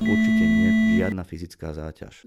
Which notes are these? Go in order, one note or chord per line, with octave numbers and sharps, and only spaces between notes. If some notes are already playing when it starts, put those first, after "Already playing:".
A3 B6